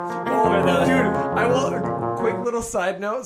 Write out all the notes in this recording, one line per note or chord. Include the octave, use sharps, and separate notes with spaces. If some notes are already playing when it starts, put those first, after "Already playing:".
Already playing: F3
A#3
A#3
F2
C#3
F2
G#3
C#3
F2
C#3
F2
A#2
A#2
F#3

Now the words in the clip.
oh, the- dude, I will. Quick little side note.